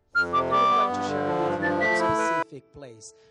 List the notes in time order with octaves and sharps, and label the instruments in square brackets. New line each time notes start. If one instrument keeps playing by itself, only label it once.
[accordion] F2 [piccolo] F6
[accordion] C3 [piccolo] D6
[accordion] G3 [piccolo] D6
[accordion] B3
G2
D3
F3
G2
[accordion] F3 [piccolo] A6
[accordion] A3 [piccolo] B6
[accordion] E4
B4